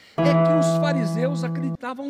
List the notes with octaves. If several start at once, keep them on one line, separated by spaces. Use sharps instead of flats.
E3